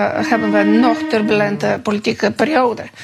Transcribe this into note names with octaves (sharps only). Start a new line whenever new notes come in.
D#4
D3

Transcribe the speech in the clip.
hebben we nog turbulente politieke periode.